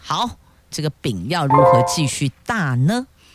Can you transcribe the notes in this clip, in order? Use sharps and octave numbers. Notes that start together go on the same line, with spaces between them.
C5 F5 A5 B5 C6